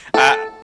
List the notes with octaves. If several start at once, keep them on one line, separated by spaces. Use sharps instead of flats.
A4